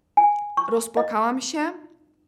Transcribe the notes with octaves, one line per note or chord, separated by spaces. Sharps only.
G#5
C#6
D#5